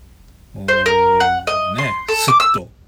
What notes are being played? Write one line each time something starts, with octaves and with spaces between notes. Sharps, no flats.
C5
A#4
F#5
D#5
C6
A4
D6
E6